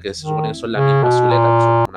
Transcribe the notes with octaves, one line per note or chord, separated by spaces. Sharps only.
D#3
C#3
B2
A#2